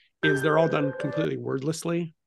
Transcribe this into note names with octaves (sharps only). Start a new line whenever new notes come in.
G4 G6
G#4
C5
B4
B4
C5
D5